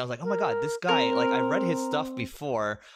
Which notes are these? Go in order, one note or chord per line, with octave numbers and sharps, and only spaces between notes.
A#4
C4 A#4